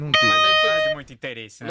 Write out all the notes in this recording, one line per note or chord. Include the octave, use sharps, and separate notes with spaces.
D#5